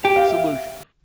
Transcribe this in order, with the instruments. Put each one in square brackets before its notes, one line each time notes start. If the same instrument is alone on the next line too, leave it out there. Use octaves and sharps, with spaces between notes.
[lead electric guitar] G4 [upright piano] G5
[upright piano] F5
E5